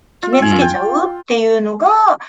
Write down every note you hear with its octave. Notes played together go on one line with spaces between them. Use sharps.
F4
E5
G#5
F4
G5